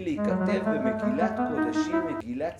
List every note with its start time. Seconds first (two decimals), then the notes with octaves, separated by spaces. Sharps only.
0.17 G#3
0.29 F#3
0.40 F#3
0.47 G#3
0.66 A3
0.84 A3
1.02 G#3
1.21 A3
1.38 B3
1.57 D#4
1.75 D#4
1.93 E4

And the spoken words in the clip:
להיכתב במגילת קודשים, מגילת